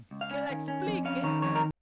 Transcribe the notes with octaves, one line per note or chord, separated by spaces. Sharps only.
C#2
F5
C#4
D#3
C#4
F2
C#4 F5
D#3 C#5
F2 C#5
A#4